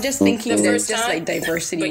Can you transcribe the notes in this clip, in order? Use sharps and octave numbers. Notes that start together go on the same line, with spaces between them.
G2
G#2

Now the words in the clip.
just thinking that just time, like diversity